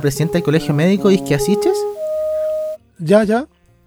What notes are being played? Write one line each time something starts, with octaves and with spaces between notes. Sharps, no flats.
G#4
D3
C#3
G#4
D#5